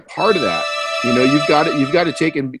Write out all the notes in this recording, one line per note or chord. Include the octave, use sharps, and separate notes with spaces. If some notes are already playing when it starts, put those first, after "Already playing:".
D5 E5 E6